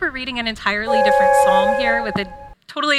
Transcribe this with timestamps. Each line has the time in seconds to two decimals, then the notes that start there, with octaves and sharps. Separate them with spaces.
0.87 C5 C#5 G#5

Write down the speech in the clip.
we're reading an entirely different psalm here with a totally